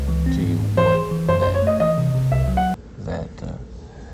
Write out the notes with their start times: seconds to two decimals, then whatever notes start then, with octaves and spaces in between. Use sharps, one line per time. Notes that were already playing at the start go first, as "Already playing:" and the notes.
Already playing: C#2
0.09 E3
0.26 C4
0.44 G#2
0.60 G#2
0.77 E3 C5
0.94 G#4
1.11 E3
1.29 F#2 C5
1.42 C5
1.46 F#2
1.54 C#5
1.62 A3 D#5
1.80 E3 D#5
1.98 C3
2.15 C3
2.32 C2 E5
2.48 F#3
2.57 F#5